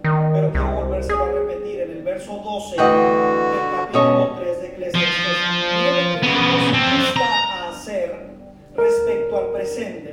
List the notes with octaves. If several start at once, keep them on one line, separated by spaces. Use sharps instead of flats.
D#3
C2
G#4
D2 D3 E3 F#4 D#5 F#5 G5
B2 C#4 A4 C#5 D#5 C#6
F3
C#3 B3
C4 A4
A#5
A#4